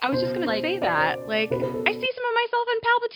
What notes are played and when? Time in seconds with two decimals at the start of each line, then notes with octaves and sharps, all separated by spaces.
0.12 B2 C5
0.46 C5
0.82 D5
0.98 C5
1.50 B2 B4
1.62 B4
1.74 A4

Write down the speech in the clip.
I was just gonna Like- say that. Like, I see some of myself in